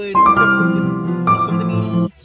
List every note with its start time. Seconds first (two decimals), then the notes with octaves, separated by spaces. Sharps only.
0.14 G3 C4 E4 C6
0.26 D6
0.36 C3 F6
0.59 F3 B3 F4
0.83 C3
1.05 F3 B3 F4
1.27 A2 D6
1.49 F3 C4 E4
1.73 A2
1.93 F3